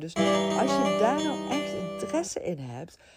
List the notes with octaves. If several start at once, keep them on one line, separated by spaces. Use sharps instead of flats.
G2 E3 E4
D4
D#4
D#4
C#4
D4
D#4
D4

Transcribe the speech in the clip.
Dus als je daar nou echt interesse in hebt,